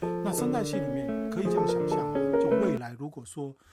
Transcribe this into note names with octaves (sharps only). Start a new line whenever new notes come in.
F3 A4
A4
D3 A#4
C#4
A3
F3 G#4
A4
A#4
D3
A4
C#4 G#4
A#4
A3 B4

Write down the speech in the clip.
那生态系里面可以这样想象哦，就未来如果说